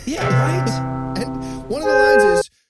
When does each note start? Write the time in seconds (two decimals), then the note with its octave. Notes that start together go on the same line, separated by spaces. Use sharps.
0.17 C3 E3
1.84 G#4 C5